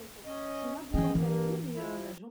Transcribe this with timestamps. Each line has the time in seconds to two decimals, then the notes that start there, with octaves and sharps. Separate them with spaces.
0.26 C#4 D#5
0.94 E3 C#4 G#4 D#5 G5
1.15 G2 E3 A#3
1.74 F3 E4